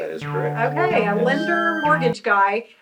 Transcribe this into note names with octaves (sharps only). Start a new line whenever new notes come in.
D3
A4
F3 G#3
G6
E3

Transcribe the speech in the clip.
That is correct. Okay, a Yes. lender mortgage guy